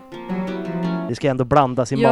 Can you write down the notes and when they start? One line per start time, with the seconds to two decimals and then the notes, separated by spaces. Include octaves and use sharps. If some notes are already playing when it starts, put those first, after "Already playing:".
Already playing: C4
0.12 F3 A#3
0.29 F#3 G3
0.47 B3 E4 G4
0.65 F3 F#3
0.83 A3 C#4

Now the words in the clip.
Det ska ändå blandas i Ja.